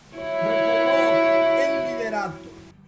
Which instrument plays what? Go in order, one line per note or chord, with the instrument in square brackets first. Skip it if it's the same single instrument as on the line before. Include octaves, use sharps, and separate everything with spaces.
[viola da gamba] E4 F#4 C#5